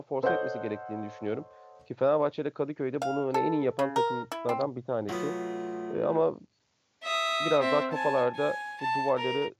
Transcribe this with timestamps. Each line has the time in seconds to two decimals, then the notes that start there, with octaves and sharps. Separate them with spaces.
0.23 A4 C5 C#5 D#5 F#5 G6
3.02 F5
3.34 A4
3.79 C#3
3.96 A#4
4.32 E4
4.49 C4
5.09 F#3 A3 B3 F4 A5
7.03 E5 D#6
7.59 C4 E5
7.92 G#5 A5
8.35 G#5
8.80 A5
9.17 A#4